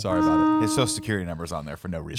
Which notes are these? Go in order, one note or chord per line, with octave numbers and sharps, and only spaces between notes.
D#4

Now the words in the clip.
Sorry about it. His social security number's on there for no reason.